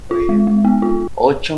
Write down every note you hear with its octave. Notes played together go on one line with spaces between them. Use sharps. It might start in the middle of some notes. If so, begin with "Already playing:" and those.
F4
G#3
G#3
B3
F4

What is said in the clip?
con ella. Ocho,